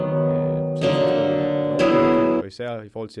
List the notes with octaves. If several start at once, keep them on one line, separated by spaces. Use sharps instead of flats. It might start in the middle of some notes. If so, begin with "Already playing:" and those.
Already playing: D#3 F#3 B3
D3 F#3 A#3 D#4
F#3 B3 E4 G#4